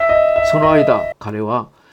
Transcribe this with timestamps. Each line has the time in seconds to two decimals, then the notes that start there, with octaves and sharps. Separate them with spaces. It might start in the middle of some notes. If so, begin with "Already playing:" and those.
Already playing: E5
0.09 D#5
0.36 E5
0.63 D#5